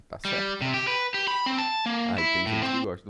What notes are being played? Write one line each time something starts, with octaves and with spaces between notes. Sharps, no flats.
G3
C3
G4
B4
G4
B5
C4
A5
A#3
E4
A2
C4